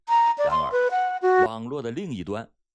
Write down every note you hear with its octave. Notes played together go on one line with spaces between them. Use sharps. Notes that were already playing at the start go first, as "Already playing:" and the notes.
A#5
D5
C6
B4
F#5
F#4